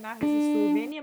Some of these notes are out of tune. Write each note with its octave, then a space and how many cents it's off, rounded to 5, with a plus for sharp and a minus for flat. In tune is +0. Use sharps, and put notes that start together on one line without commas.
D4 +15